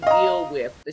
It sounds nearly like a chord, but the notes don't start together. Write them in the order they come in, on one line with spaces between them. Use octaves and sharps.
F5 D#5 A#5